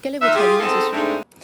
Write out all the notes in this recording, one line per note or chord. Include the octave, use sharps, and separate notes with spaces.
D#2 D#4 F4 B4 E5
F4 G4 G#4
B3 C4 D#4 G#4 A4
G2 G#3 A3 C4 D4 D#4